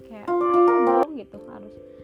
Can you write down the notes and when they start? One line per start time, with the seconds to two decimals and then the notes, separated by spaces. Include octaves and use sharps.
0.28 F4
0.41 D5
0.54 F4
0.68 A#4
0.87 C4